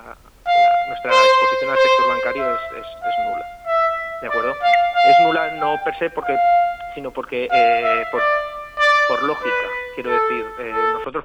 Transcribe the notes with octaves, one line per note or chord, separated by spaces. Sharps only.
F5
C5
C5
E5
F5
E5
D5
F5
F5
G5
F5
F5
E5
D5
D5
B4
A4
A4